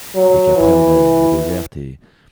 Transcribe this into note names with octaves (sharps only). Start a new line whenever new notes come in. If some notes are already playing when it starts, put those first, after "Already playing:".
F#3
E3